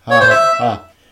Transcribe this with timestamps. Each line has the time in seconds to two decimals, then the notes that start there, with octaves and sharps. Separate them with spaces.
0.11 C#5
0.20 C5
0.30 E5